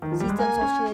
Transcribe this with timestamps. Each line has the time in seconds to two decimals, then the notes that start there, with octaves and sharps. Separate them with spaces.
0.02 D#3
0.12 F3
0.20 G3
0.29 G#3
0.39 A#3 G#5
0.61 C#4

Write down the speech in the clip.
sistem sosial